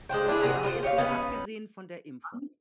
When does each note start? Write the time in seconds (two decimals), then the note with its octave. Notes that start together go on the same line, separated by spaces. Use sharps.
0.09 G#3 D4 C5 G5
0.28 D4 E4 F4 G#4
0.42 C3 G#4 F#5 A#5
0.63 F4 B4 C5
0.83 G4 C#5 E5 F5
0.98 B3 C#4 D#4 B4